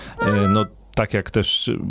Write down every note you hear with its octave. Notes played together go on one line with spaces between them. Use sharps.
A#4
D5
B4
G#4
E5